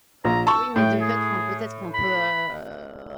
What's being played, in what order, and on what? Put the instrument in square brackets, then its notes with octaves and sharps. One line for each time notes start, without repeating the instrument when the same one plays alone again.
[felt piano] A#1 [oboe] A#5
[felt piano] A5 C#6 [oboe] E6
[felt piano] A2 [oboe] G5
[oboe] G#4
B5